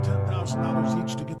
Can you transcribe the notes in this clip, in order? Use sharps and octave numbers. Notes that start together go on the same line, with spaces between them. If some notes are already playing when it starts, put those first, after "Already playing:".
Already playing: G2 B2
A2 C3